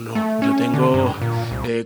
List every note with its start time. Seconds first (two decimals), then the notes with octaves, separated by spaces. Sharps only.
0.15 A3
0.42 C#4
0.74 D3
0.94 G2
1.22 A#2
1.51 C2